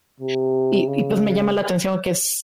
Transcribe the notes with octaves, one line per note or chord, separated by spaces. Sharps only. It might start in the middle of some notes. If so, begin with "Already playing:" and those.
C3
C#3